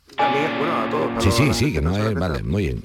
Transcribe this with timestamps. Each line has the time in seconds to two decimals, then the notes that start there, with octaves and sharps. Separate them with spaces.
0.19 A#2 C#4 D5 G#5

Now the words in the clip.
A mí, bueno, a todos. a Sí, los- sí, sí, que no es, vale, muy bien.